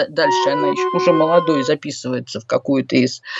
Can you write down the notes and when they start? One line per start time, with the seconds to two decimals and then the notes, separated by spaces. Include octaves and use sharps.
0.23 F#4 A#5
0.39 B4 C6
0.48 B5
0.58 F#4
0.74 F#4 C6
0.91 F#4
1.09 B4
1.26 B4
1.42 B4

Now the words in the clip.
Дальше она уже молодой записывается в какую-то из